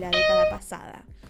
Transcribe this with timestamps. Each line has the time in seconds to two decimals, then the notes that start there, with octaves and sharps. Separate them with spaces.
0.14 D#5